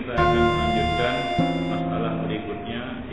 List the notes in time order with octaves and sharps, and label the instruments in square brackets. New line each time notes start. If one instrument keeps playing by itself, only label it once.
[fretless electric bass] D1 G#1 D#2 [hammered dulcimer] F4 [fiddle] F5
[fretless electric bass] E3 C4 C#4